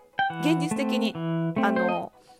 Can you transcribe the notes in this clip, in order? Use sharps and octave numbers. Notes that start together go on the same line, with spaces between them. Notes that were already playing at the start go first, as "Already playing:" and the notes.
G5
E3 F#5
A3 C4
E3
A3 C4
C5
D#5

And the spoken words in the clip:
現実的にあの